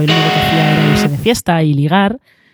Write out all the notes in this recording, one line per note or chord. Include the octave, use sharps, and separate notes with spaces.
G#3 F#4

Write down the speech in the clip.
y lo único que hacía era irse de fiesta y ligar,